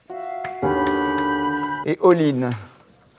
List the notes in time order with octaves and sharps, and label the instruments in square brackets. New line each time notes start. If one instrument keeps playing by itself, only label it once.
[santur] F#4 [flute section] E5 F5
[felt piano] D#2 [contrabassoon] D3 [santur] C#4 B4 F#5 [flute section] B5 F#6 G6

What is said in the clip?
Et Olin.